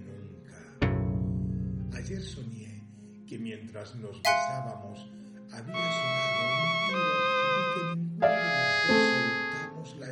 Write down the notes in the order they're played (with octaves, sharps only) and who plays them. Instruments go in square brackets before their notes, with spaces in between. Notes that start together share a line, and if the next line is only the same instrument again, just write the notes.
[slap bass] B1 F#2 A2 C#3
[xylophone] E5 F5 G#5 C6 F#6 C#7
[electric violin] E5 C#6
C5 D#6
[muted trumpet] G#4 [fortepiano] D5 E5 F5
[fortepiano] A3 C4